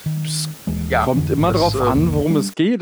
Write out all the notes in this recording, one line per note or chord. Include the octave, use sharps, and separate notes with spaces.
D#3
D#1 D#2 E3 G#3
F2 D3 E3
A1 G#2
C2 F2 C3 A#3
G3 D4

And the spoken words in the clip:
Ja, Kommt immer das, drauf äh, an, worum es geht.